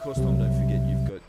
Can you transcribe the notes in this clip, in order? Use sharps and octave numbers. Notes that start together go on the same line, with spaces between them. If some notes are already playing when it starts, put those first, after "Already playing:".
Already playing: E5
C2 C3 F#3